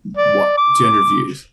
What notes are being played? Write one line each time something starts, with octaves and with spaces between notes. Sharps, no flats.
D5
D6